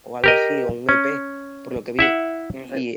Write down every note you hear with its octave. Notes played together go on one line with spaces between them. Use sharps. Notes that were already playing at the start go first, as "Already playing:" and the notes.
G4 A#4 D#5
C#4
E4 E5 F#5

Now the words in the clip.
o algo así, o un EP, por lo que vi. No sé, Y